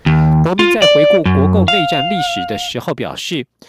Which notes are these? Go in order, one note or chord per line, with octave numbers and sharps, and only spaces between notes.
D#2
F4
D5
F#2
F5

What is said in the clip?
伯明在回顾国共内战历史的时候表示，